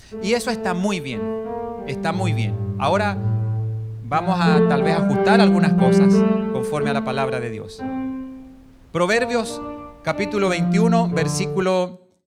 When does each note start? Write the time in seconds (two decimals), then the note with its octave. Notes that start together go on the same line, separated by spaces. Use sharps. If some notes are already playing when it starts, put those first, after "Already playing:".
0.12 A3
0.45 A3
1.12 A3
1.45 A#3
1.78 G3
2.12 A2
2.45 G2
2.79 G2
3.12 A2
4.12 F3
4.46 A3
4.79 G3
5.12 G3
5.45 F3
5.78 G3
6.11 A3
6.78 A3
7.79 C4
9.11 A#3
9.45 D4
10.12 D4
10.45 F3
11.12 D3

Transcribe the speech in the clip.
Y eso está muy bien, está muy bien. Ahora vamos a tal vez ajustar algunas cosas conforme a la palabra de Dios. Proverbios capítulo 21, versículo